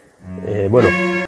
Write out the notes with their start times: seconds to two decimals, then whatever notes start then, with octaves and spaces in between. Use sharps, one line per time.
0.23 F#2
0.76 F#3 F4 C#5